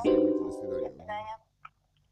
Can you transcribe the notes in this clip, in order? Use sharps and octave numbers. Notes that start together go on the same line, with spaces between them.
D4 D#4 F#4 G4 B4 C5